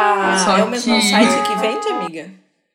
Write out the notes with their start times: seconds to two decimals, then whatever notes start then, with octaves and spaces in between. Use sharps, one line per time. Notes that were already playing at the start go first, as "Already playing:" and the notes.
Already playing: G4
0.22 A#3 D4 F4
0.56 G3
0.89 B3 D4
1.18 A4
1.22 F#3 G#4
1.57 A3 C4
1.89 B3